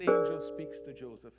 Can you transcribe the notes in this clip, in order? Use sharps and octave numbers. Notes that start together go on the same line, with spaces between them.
D4 G#4 A#4 C5 D5